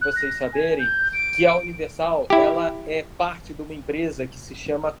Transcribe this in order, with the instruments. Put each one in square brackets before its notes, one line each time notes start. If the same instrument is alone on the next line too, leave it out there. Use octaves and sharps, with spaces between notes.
[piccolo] F#6
A#6
G#5
G6
D7
[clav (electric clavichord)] E4 G4